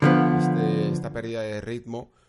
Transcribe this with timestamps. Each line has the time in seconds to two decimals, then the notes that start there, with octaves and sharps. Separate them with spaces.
0.02 D3 F3 B3